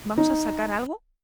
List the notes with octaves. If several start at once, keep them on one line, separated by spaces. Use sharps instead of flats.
D#4